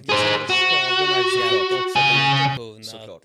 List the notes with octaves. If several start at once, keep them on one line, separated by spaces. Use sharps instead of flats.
G#4 C5
F#4
C#3 G#5